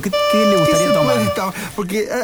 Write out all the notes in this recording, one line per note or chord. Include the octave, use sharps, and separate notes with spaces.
D5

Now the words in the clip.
¿Qué, qué le ¿Qué gustaría se tomar? puede? Porque